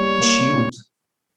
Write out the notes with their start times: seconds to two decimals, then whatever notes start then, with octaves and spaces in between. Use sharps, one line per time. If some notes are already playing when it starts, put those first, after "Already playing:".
Already playing: G3 A#3 C#5
0.21 A#3
0.54 A#2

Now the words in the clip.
אישיות,